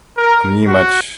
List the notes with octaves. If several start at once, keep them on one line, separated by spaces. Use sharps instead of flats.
A#4
F#4